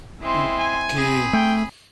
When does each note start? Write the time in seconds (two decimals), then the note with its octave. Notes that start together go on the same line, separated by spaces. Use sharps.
0.22 G#3 C4 E4 C6
0.59 G#5
0.96 C4 G#4 B5
1.33 A3 G5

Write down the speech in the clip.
mm, que